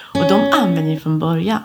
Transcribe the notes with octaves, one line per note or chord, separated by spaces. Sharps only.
C#4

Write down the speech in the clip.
Och de använde ju från början.